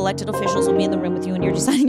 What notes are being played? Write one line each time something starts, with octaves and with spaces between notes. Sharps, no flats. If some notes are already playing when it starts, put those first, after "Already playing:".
Already playing: F#1 F#2 D#3
C5
C5
F#2 D#3 F#3 A#4
G4
D#4
F#4
F#4
D2 C3 D#3 G3 D#4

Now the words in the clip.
elected officials will be in the room with you when you're deciding